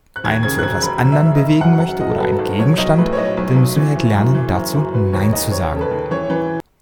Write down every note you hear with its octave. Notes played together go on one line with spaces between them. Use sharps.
F#6
D#2 G#6
C#3 G#6
F#6
E1 G#6
E1 B5
E1
E5
E1
D#5
D#3 E5
F#2 F#5
F#3 F#5
F#3 D#5
A4
F#3 B4
A4
G#1 B4
B1 C#5
B1 D#5
A2 B4
C#5
B1 D#5
B1
B1
E3
F#1
F#2
E3
F#1
F#2
F#3 B4
D#2 C#5
D#2 D#5
D#2 C#5
C#3 A4
B4
D#2
E3 C#5
E3 B4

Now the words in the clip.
einen zu etwas anderen bewegen möchte oder einen Gegenstand, dann müssen wir halt lernen, dazu Nein zu sagen.